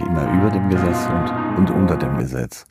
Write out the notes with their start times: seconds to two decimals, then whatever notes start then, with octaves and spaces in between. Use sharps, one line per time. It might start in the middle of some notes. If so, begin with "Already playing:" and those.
Already playing: F#2 F4
0.26 F#2 A#2
0.75 G#2 B2 F4
1.25 F4
1.37 D#4
1.50 G#3
1.62 F3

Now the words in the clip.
immer über dem Gesetz und, und unter dem Gesetz.